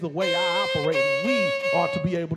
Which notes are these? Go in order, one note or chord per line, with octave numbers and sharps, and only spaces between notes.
C5
C#5
C#5
C#5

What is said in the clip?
the way I operate. And we ought to be able